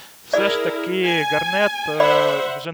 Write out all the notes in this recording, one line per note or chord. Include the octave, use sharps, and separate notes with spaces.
E4 G#4 A#4 D5
G#5
C5 D5 E5 F#5 B5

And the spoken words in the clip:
все ж таки Гарнет е, вже